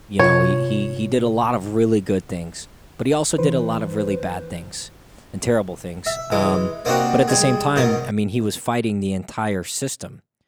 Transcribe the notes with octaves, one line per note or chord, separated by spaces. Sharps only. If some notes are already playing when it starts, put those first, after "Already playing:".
C3 F4 C#5
D#3 E3 B4 C5
E5
E3 G#3
A#3 C4 D4 D#4 F#4 G4
G3 G#3 G#4
G#2 B2 D#3 D#5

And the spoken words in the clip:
You know, he he he did a lot of really good things, but he also did a lot of really bad things and terrible things. Um, but at the same time, I mean, he was fighting the entire system.